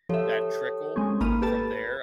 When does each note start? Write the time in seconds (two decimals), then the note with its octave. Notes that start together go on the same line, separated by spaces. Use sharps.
0.09 F3 G4 A4 C#5 E5
0.96 G#3 C4 C#4
1.21 G#1 A#3 B5 D#7
1.42 G4 A4 B4 A5